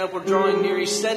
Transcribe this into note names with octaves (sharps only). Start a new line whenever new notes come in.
F3 G3 G#3 C#4 G4